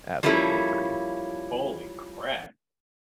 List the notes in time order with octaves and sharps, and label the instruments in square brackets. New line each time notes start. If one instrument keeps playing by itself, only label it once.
[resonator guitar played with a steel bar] F3 G3 A#3 C#4 E4 A4